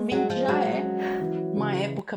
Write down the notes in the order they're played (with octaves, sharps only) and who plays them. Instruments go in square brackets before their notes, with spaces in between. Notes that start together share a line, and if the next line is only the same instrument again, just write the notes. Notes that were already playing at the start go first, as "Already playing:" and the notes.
Already playing: [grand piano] G#3
[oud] F#3 [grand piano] G#3
[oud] F3
[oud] F#3 [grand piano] G#3
[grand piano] C#4
E3
C#3